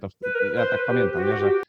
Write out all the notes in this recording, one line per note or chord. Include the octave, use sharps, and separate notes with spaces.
B4
A#4
B4
C5
B4
G4
F#4
G4
F#4
G4